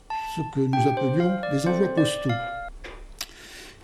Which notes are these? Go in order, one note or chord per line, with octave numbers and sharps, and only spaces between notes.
A5
D4 G4 G5
C5
F5
D5
C4 A4 C5
D5
F5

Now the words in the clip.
ce que nous appelions les envois postaux.